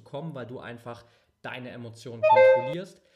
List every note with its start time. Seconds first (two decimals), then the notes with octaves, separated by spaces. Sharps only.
2.23 D#5
2.29 A5
2.36 C5